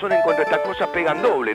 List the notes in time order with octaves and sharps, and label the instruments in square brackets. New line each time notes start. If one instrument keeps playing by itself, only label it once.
[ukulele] E5 [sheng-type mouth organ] A5
[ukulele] D5 [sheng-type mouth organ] A5
[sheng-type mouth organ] A4 [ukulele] D5
[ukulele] B4 [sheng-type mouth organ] A5
[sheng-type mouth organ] D4 [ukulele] A4
[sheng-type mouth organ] F4
[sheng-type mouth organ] D4 [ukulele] G#4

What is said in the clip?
son en contra de estas cosas, pegan doble,